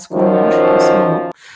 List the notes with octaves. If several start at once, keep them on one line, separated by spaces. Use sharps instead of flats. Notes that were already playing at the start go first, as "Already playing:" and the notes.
F#2 D#3 F3